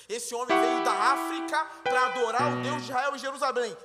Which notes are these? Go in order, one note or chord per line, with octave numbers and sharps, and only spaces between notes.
E4 G4 E5 F#5 C#6
B4 G5
B2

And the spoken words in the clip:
Esse homem veio da África para adorar o Deus de Israel em Jerusalém.